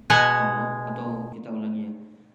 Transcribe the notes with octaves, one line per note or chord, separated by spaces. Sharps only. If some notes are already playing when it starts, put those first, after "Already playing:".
B2 G#3 F#5 G#5